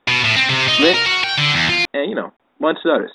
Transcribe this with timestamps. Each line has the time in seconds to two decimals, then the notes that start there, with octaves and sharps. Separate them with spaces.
0.08 B2
0.24 A2
0.36 C4
0.49 C3
0.68 D#4
0.82 F#4
0.94 A#4
1.06 F#4
1.24 G5
1.38 D3
1.54 E2
1.69 F4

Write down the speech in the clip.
Lynch, and you know, a bunch of others.